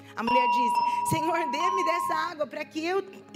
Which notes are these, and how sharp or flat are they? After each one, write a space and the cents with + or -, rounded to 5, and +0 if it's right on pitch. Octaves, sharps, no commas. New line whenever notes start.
B5 -40
A#5 +25
C6 +25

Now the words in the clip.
A mulher disse: Senhor, dê-me dessa água para que eu